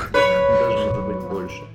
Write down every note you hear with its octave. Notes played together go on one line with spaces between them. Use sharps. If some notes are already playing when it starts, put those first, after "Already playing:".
B4 C#5